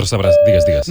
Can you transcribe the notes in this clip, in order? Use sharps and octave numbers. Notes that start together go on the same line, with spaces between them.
D5